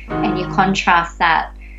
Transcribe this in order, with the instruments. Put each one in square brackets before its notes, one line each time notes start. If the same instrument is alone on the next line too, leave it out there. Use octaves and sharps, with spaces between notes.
[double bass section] D#3 [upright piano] G#3 D#4 F#4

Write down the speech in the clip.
And you contrast that